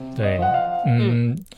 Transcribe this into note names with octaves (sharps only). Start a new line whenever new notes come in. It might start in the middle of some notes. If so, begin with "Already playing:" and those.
Already playing: C3
D#5
F3 F#5
F5